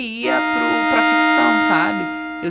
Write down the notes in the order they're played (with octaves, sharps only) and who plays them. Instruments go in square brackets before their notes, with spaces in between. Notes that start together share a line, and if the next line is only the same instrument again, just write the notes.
[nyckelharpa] D#4 F5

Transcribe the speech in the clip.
ia pro, pra ficção, sabe? Eu